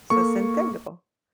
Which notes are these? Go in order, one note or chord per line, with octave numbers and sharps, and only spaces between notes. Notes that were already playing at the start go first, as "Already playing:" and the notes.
A#3 A4 C#6